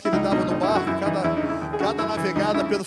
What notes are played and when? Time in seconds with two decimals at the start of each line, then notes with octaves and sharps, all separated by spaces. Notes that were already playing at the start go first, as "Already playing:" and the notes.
0.05 E4
0.13 C#2 D#4
0.32 B2 D#4
0.51 G#1 D#4
0.63 E4
0.68 F#2
0.75 F#4
0.87 F#2 E4
1.06 E3 D#4
1.24 E2 E4
1.37 D#4
1.43 C#3
1.49 E4
1.62 D#2
1.73 G#4
1.80 C#3 F#4
1.98 F#2 E4
2.17 E3
2.36 C#2 D#4
2.54 C#3 E4